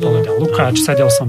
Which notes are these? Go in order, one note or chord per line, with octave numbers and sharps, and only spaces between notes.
A4
A4
A#4
D#4
C#5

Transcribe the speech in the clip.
povedal Lukáč, áno. sedel som